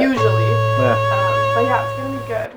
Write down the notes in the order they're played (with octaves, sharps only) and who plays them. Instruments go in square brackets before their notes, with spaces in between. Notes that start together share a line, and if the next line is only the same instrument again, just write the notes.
[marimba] A2 [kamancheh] C#5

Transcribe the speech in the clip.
usually. Yeah. Um, but yeah, it's gonna be good.